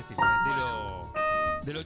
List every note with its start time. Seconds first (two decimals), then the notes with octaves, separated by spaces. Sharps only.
0.18 A#5 F6
1.16 D#5 E7